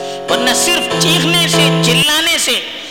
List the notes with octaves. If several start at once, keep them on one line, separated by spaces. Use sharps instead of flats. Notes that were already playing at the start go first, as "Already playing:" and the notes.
Already playing: C#3 F#3
C#3 F#3 B3 E4
C3 E3 A3 C4 E4
C3 E3 A3 C4 E4